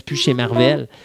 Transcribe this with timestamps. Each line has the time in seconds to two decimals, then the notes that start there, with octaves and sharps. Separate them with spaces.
0.09 F4
0.24 F#4
0.40 G4
0.55 E4 F#4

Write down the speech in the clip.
plus chez Marvel.